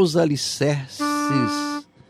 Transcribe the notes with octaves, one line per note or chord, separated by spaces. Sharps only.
D4